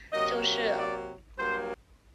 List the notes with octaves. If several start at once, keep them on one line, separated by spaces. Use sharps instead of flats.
C3 F#3 A#3 D#5
D5
G2 F#3 A#3 C5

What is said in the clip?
就是